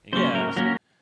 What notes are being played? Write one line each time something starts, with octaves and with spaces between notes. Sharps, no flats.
C#3 F#3 A#3 C#4 C5
A#4
F#3 A#3 C#4 A#4